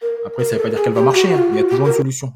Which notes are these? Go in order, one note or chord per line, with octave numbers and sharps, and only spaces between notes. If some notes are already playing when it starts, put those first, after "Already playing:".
A#4
A#4
A4
G#4
G4
F#4
F4
F#4
G4
A#4